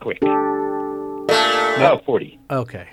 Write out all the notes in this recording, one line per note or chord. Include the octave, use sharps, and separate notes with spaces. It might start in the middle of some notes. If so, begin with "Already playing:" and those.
D4 G4 A4
A#2 A3 A4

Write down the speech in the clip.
quick. Oh, 40, Okay.